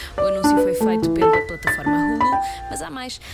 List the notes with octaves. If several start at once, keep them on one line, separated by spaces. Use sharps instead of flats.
D5
D4
B4
A3
E3
A4
B6
A6
D4
B5
G5